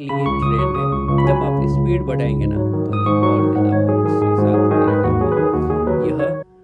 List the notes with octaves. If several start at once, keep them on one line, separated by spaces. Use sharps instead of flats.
C#3 B5
C#2 C#6
C#2 D#6
F#3 C#6
C#3 D#6
C#2 C#6
C#2 C#6
B5
F#3 G#5
C#3 B5
C#2
C#2
F#3
C#3
C#2
G#2
F#3
D#3
G#2 D#6
G#2 C#6
F#3 C#6
D#3
G#2 F#5
G#2 C#5
F#3 G#4
D#3 G#4
G#2 G#4
G#2 F#4
F#3 G#4
D#3 G#4
G#2 B4
D#2 F#4
F#3 G#4
B4
D#3 G#4
D#2 F#4
D#2 G#4
F#3 B4
D#3
C#5